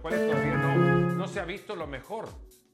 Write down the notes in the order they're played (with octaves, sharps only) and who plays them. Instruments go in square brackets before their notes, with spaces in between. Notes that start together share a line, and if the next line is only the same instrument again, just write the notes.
[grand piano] A3 [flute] D5
[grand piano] C#3 [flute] A4
[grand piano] C#3 [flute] G#4
[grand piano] F3